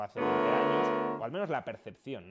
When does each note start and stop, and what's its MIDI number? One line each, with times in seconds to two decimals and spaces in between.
0.18 1.15 50
0.18 1.15 57
0.18 1.15 59
0.18 1.15 65
0.18 1.15 70
0.18 1.15 73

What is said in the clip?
hace 20 años, o al menos la percepción